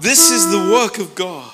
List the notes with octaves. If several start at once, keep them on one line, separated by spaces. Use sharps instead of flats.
E4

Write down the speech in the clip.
This is the work of God.